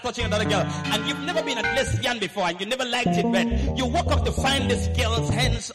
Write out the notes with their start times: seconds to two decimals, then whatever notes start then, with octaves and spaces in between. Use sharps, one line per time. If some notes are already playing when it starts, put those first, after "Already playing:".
0.19 F#2 F3 B3
0.45 D3
0.85 C#4
1.31 G#4 A#4
1.64 A#1 G5 F#6 G6 C7
3.05 F3
3.24 A#3
3.51 C2
3.67 D#2
4.06 E2
4.18 C#2
4.37 D#2
4.59 G2
4.75 E2
5.17 D3
5.43 A1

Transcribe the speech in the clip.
touching another girl. And you've never been a lesbian before and you never liked it, but you woke up to find this girl's hands